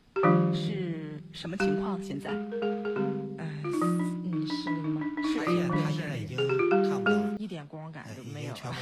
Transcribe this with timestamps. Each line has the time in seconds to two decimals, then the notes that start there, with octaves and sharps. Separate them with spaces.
0.16 G4
0.23 D#3 F3 G3 D4 F4
1.60 G3 G4
2.28 G#3 G#4
2.52 A#4
2.62 G#3 G#4
2.85 G#4
2.96 D3 G3 G#3 C4 G4
3.64 F4
3.74 D#4
3.81 F3 F4
3.99 D4
4.33 D#4
4.50 D4
4.67 D4
4.84 D#4
5.01 D4
5.17 D4
5.24 D#4
5.47 F3 F4
5.70 D#3 G3 D4
6.38 G#4
6.49 G4
6.59 F4
6.71 G3 G4
7.06 G#3 G#4